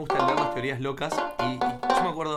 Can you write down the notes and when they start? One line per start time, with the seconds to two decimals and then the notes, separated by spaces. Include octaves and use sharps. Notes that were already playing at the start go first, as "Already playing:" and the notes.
0.10 G4
0.19 F4
0.28 D#4
0.37 D4 F4
1.12 D#4
1.18 D4 F4
1.39 D4 F4
1.61 B3
1.83 B3
1.90 C4
1.97 B3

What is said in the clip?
gusta leer las teorías locas y, y yo me acuerdo